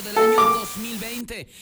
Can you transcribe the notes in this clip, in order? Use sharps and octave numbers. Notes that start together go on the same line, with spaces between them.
A4
D6